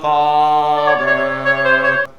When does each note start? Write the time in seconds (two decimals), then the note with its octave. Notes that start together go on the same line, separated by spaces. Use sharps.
0.76 D5
0.87 C#5
1.06 C#5
1.45 C#5
1.64 C5
1.83 C#5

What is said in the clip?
Father.